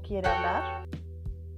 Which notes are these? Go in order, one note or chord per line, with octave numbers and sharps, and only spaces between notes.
F#4 A4 C#5 G5